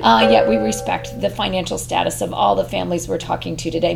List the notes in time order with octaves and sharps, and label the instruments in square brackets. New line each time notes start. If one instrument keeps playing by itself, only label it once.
[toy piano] B4 C#5 G5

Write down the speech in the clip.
Uh, yet we respect the financial status of all the families we're talking to today.